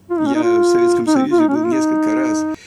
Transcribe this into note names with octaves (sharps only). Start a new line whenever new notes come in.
F4
D#4
C#4
D#4
F4
D#4
C4
F4
D#4
C#4
D#4
F4
D#4